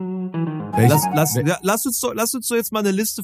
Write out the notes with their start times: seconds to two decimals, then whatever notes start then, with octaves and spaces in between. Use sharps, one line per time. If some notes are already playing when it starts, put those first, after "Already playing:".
Already playing: F#3
0.34 E3
0.47 D#3
0.60 G#2
0.73 F#2 G#5
0.82 G#2 F#5
0.93 G#2 A#5
1.02 F#2 G#5
1.12 F#5